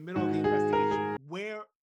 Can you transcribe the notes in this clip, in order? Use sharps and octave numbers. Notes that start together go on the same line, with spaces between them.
G#2 D#3 F#4
G#4
A#4
G#4